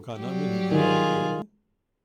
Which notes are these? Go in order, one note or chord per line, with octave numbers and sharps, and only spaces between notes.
F#3 G3 G4
D#3 F4 G#4